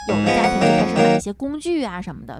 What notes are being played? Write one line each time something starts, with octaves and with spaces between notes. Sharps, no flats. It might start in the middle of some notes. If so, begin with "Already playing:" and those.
Already playing: G#5
G#2
F3 G#3 B3
F2 F#5
D#3 F#3 A#3
F2
D#3 F#3 A#3